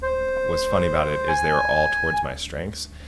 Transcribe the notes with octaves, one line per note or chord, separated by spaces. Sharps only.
C5
G#5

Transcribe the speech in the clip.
was funny about it is they were all towards my strengths